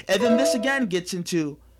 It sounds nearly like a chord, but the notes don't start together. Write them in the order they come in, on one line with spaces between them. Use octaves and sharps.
B4 E5 D#4